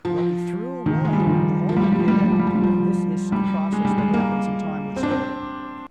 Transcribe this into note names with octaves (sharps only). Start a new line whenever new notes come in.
F3
D#3
G#3
G3
F3
D#3
F3
G3
F3
G3
F3
G3
F3
G3
F3
G3
F3
G3
F3
G3
G#3
G3
G#3
A#3
C4
D4
C4